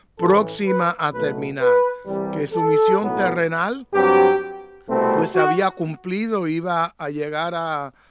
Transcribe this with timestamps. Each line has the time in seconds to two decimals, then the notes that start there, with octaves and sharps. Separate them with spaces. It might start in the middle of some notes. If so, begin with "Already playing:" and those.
0.19 A1 A2 E3 A4
0.67 B4
1.13 B1 B2 A3 B4
1.60 B4
2.07 C2 C3 E3 G3
2.53 A4
3.00 B1 A2 F#3 B3
3.94 G2 F#3 C4 G4
4.88 C2 B2 A3 C4
5.35 F#4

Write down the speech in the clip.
próxima a terminar, que su misión terrenal pues se había cumplido, iba a llegar a,